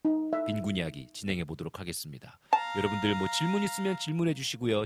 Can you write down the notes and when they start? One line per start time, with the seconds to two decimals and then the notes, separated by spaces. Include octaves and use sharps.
0.05 D#4
0.33 E5
2.53 F5 A5 A#5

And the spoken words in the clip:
빈곤 이야기 진행해 보도록 하겠습니다. 여러분들 뭐 질문 있으면 질문해 주시고요.